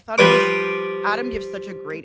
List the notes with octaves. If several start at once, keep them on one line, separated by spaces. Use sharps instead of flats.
F3 G3 B4 D6